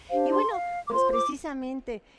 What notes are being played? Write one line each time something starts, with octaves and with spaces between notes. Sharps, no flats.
D4 G4 C5 F5
C6
F5
D6
F4 C5 C6
D6